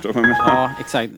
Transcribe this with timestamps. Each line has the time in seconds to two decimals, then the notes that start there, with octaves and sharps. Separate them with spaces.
0.24 G#6
0.32 G#5
0.39 D#6
0.47 A#5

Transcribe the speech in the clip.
jag menar. Ja, exakt.